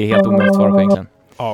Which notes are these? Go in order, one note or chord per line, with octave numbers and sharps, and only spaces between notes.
G3 D5
C5